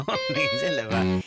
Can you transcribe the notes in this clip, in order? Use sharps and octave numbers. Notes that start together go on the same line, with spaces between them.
C5
C#5
F#2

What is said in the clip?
niin, selvä.